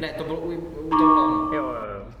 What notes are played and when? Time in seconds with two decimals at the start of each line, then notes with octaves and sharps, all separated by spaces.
0.91 D#4 A#5 C#6 D6